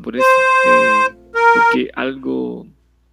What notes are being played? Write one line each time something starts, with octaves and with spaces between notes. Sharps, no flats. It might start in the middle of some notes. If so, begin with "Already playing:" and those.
C5
A#4